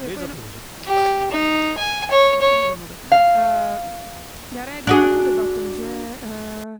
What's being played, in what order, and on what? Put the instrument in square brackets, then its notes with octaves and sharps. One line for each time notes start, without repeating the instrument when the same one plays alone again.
[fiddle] G4
D#4
G#5
C#5
C#5
[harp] F5
[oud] D4 F#4 G#4